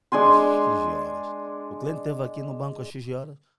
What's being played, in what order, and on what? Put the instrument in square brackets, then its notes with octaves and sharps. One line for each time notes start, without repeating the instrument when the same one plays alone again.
[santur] G#3 D4 G#5 C6